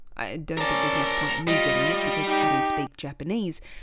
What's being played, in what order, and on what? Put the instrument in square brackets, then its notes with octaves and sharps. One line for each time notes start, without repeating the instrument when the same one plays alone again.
[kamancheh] C#4 D5 [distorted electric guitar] A#4 A5
[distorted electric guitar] G3 [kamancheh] F4 D#5
[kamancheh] D#4 G4